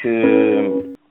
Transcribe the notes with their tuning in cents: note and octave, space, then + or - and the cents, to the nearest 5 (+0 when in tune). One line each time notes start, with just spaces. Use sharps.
C#4 -10 B4 -35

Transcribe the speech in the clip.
que